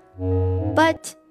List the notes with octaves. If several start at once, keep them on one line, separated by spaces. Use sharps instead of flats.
F#2
G#2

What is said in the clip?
But